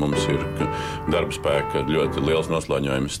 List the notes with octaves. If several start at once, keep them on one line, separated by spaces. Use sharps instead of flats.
E2 D3 G3 B4
A4
G4
A4
E2 C3 E3 G3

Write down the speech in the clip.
mums ir darba spēka ļoti liels noslēņojums